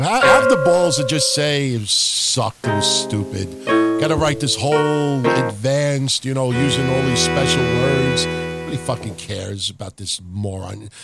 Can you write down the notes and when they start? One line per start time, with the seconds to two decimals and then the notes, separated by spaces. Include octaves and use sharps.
0.22 C5 C#5 F6
2.64 C3 G#3 D#4
3.67 A2 C#5 D#5
4.72 F#4 A#4
5.24 D#3 F3 C4
6.51 E2 F#4 B4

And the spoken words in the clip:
Ha- Yeah. Have the balls to just say it sucked. It was stupid. Got to write this whole advanced, you know, using all these special words. Nobody fucking cares about this moron.